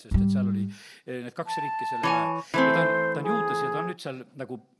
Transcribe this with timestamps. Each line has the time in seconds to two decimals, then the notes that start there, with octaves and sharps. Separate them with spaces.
0.11 G#2 G3
1.46 A5
2.03 E3 C#5 G#5
2.54 E3 A3 C4 C5
3.23 G#4